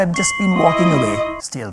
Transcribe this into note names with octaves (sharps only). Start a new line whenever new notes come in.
C#6 C7 F#7
E4 D#5 C6